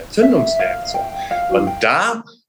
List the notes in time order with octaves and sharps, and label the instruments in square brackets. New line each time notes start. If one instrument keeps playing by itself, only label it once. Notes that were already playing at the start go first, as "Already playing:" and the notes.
[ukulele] E5
F5
G5
F5
G5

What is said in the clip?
Entzündungsreaktion? Und da